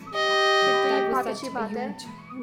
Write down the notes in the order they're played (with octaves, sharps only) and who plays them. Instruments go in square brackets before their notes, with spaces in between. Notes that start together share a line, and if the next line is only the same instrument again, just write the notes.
[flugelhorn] G4 [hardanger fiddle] D#5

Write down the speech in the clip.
फिर तो ये बहुत अच्छी बात है।